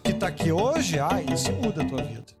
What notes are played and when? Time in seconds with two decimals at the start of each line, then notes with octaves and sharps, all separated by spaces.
0.06 D2 D5
0.23 D3
0.40 G2
0.59 D3
0.76 F2
0.94 D3
1.10 F2 C5
1.28 C3 E3
1.45 G2 A#4
1.63 D3
1.80 F2
1.98 D3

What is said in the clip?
que está aqui hoje, ah, esse muda a tua vida.